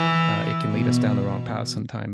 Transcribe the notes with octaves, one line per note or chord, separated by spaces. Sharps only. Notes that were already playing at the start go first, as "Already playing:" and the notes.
Already playing: E3
B2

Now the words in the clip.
uh, it can lead us down the wrong path sometime.